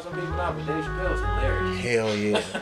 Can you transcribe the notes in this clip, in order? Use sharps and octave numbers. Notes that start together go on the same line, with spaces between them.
D#3 F#4
D#2 G#4
D#3
D#3 G#4
G#1 F#4
G#1 F#4
F#2 G#4
F#2
F#4
F#3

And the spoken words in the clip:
some people not. But Dave Chappelle's hilarious. Hell yeah.